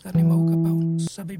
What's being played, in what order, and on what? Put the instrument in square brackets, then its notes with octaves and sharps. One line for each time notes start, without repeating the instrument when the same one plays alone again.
[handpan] E3